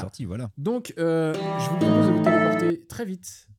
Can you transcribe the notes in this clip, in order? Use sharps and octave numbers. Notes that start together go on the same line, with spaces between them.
E3 G3
A2 D#4
F#3 A4 E5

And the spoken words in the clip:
sorti, voilà. Donc, euh, je vous propose de vous téléporter très vite.